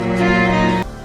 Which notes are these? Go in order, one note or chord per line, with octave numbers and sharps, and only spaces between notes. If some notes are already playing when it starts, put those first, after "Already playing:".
Already playing: A#2 F#3
F4
D#4